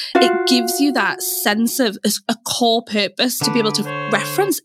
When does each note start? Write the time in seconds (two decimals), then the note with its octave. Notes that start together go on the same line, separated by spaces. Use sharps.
0.15 F4 F#4 F5
3.41 D3 B4 D6
3.84 C5 C#5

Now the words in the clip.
it gives you that sense of a, a core purpose to be able to reference